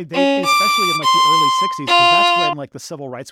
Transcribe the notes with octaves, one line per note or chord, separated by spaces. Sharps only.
C#4
D6
C6
F4